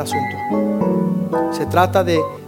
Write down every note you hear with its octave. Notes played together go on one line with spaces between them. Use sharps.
G#5 B6 C7
G#3 D#4 G#4 A4 C#5
E3 F#3 A3 A#4 B4 C#5
E4 B4 D#5 G5 A5
G2
B4 C#5 C6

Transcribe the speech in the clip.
asunto. Se trata de,